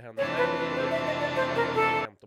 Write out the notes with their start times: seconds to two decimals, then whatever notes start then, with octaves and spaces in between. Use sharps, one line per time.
0.18 F2 C3 E3 A3 D4 C#5
0.37 B4
0.57 B4
0.76 C5
0.91 E5
1.07 D#5
1.21 D5
1.36 C5
1.56 A#4
1.75 A4